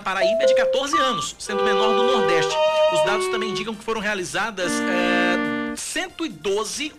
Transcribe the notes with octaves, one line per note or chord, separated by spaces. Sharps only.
E5
C5
D6
G4 B4
D#5 A#5
F#4
A#3 D4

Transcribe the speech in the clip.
Paraíba é de 14 anos, sendo menor do Nordeste. Os dados também indicam que foram realizadas eh, 112